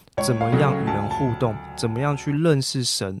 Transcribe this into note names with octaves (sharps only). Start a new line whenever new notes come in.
C#2 C#5
F5
C#3 F#3 A3
D2 A5
A5